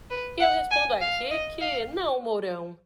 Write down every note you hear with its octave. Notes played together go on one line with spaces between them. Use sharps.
B4
F#5
G#5
F5
D#5
F5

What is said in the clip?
E eu respondo aqui que não, Mourão.